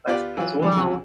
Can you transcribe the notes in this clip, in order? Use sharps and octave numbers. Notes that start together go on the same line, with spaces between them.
B3 F4 G4 D5
E3 F#3 F4
E3 G#3 D4 D5
C#2 C3 E3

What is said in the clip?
30 Personen. Wow.